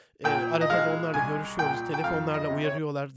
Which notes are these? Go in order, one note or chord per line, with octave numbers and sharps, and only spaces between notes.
A#2 G5
D#5
G#3 F5
C2 G#5
A#2 G5
G5
F2 F5
D#5
C3
C#5